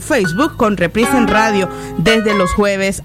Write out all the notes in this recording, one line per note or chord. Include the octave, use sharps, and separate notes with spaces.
F#6
C#4 G4 G#5
C4 G#4
D#5 F#6
C#5 C6